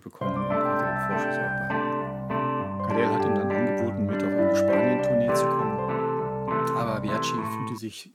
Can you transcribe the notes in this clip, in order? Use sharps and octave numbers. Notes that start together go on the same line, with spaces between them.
C2 C5 C6
D5 D6
C3 A3 D4 E5 E6
G5 G6
C2 A5 A6
E5 E6
C3 A3 D4 G5 G6
G5 G6
C2 G5 G6
C3 A3 D4
C2
C3 A3 D4
G2
C5 C6
G3 D4
A4 A5
G2 G4 G5
G3 D4
G2
G3 D4
D5
G2 E4 E5
D5
G3 D4 C5
C2 D5
C3 E3 A3 G4 G5
C2 A4 A5
C5 C6
C3 E3 A3
A4 A5
C2 A4 A5
C3 E3 A3
C2
C3 E3 A3
A2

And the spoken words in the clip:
bekommen und konnte den Vorschuss auch behalten. Gardel hat ihm dann angeboten, mit auf eine Spanien-Tournee zu kommen. Aber Biaggi fühlte sich